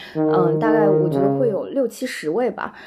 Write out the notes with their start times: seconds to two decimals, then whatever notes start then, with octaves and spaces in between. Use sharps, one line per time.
0.15 D#3
0.63 D#3
1.11 C#3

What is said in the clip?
嗯、大概我觉得会有六七十位吧。